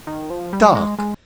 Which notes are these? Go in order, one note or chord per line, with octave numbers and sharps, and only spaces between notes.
D#3
F3
G3
G#3
G#3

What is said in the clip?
taak